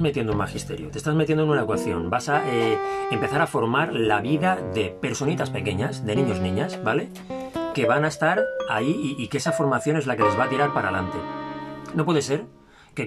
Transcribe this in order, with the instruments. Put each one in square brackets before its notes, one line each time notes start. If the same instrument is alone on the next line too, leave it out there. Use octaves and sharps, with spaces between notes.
[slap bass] F#1
[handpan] E4
F#3 B3 A#4
[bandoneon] G4
[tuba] A#2
F#2
[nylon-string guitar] C3
F#3
C4
E4
[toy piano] D5
C5
D6
C#6
E5
[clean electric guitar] C#2 A#4 [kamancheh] D4 D#4 [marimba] C5 C#5 A#5 [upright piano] D6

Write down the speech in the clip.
metiendo en magisterio, te estás metiendo en una ecuación, vas a eh, empezar a formar la vida de personitas pequeñas, de niños, niñas, ¿vale? Que van a estar ahí y, que esa formación es la que les va a tirar para adelante. No puede ser que